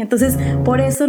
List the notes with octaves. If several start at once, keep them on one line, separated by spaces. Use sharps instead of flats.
F1 E2 C#3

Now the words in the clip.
Entonces, por eso